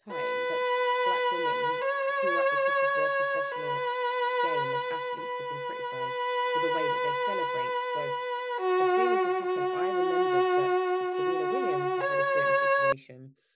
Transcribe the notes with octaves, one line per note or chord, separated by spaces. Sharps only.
B4
C#5
B4
B4
F#4
F#4
F#4
C#5